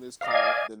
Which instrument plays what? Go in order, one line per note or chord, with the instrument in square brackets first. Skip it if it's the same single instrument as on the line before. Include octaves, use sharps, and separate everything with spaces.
[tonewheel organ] F5
D#5
D5
G#6
G#5